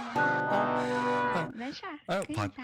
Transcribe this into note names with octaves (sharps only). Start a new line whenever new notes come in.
B2 D3 F3 G3 A5 F#6
D#3 E3 B3 D#4
G2 B4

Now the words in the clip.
啊，没事儿，哎，把